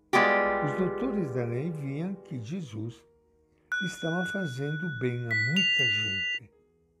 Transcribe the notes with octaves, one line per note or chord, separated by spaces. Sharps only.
G3 G#3 B3 F4 G4
F#6
B6
F7
F7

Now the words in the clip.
Os doutores da lei viam que Jesus estava fazendo bem a muita gente